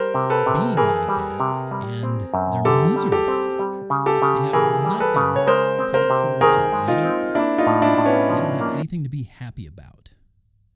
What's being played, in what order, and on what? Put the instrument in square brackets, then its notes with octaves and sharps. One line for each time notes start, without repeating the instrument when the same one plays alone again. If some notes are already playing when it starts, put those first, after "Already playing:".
Already playing: [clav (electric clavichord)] G3 [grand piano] A#4 C5
[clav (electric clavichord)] C3
[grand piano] A4 B4
[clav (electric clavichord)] C3
[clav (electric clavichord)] E3 [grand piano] G#4 A#4
[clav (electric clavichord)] G3
C3
G3
C4
F#2
[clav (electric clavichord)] D3 [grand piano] G4 A4
[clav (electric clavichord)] G3
[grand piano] G4 A4
[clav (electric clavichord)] C4
G3
C#3
[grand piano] G4 A4
[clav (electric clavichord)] C#3
[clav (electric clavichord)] E3 [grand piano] G#4 A#4
[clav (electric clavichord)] G3
[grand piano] A4 B4
[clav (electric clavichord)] C#3
[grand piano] C#5
[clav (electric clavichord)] G#3 [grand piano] A#4 C5
[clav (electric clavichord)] C4
[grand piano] A#4 C5
[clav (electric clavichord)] C3
[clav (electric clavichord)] D#3 [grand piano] G#4 A#4
[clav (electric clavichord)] G#3
[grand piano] D#4 F4
[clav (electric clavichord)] C4
[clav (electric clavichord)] A#3 [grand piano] D4 E4
[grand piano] D#4 F4
[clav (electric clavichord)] A2
[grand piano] D4 E4
[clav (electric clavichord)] A2
[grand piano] B3 C#4
[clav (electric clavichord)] F3
A#3